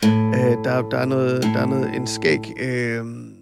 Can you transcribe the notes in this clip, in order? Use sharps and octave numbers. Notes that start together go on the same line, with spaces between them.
A2
A2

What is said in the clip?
Øh, der, der, er noget, der er noget, en skæg, øh,